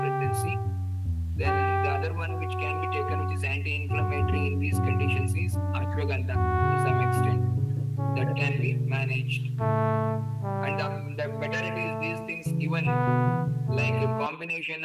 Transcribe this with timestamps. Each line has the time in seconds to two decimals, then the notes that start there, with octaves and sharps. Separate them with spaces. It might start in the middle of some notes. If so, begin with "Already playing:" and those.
Already playing: C#3 G4
0.24 F#2 A2
0.65 F#2
1.06 E2
1.36 G2
1.46 F#2 G4
2.29 F#4
3.09 F#2
3.90 A2 F#4
4.00 G2
4.09 F#2
4.19 E2 G2
4.32 F#2
4.72 F#2 A2 F#4
5.53 F#2 D4
5.94 F#2
6.35 E2 G2 F#4
6.62 A2 C#3
6.89 G2 B2
7.17 G2 B2
7.57 A2 C#3
7.97 A2 C#3 C#4
8.09 C#3
8.18 B2 D3
8.38 B2 D3
8.59 B2 D3
9.61 A2 C#3 A3
10.43 G3
11.24 A3
12.46 C#3 E3
12.86 B2 D3 B3
13.06 B2 D3
13.27 C#3 E3
13.47 B2 D3
13.68 G2 B2 A3